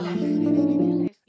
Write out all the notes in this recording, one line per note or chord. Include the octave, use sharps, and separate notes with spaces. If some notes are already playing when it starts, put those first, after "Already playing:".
Already playing: F3
A3
D4
A2
D4
D#4
C#4
F3